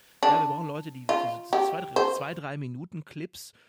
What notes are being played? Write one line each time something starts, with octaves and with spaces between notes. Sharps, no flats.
D4
F4
G4
C5